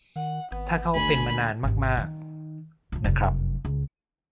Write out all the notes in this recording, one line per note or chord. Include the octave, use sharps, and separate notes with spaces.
D#3 F#5
G#1 B3
D2 D3 G#5 B5
G#1 D#2
D#3
D3 F3
F1 F#2
C#2